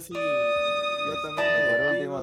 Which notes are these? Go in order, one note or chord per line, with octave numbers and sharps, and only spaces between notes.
D5 D#6
E4 D5 A5 A#5